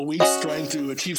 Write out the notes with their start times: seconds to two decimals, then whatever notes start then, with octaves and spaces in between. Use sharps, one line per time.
0.20 C#4 F#4 D#5